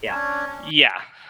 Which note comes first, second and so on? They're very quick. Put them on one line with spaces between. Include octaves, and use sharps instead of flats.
C#5 C#4 D4